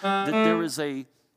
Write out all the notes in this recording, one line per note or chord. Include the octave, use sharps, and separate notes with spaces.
G3
A3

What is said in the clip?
That there is a